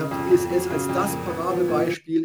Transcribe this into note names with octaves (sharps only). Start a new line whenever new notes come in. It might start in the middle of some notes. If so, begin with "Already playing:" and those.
Already playing: C#3
F2
F2
F#3
C#3
F2
A#2
B3
F3
A#2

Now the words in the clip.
Habe die ISS als das Paradebeispiel